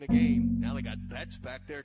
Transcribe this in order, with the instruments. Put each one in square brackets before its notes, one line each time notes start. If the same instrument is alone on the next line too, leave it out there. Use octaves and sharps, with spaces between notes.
[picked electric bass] F#1 A#3 B3